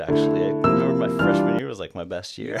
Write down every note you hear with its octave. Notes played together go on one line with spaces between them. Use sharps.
D3 A3 E4
C3 F3 A#3 E4 E6
E3 G3 D4 F4 F6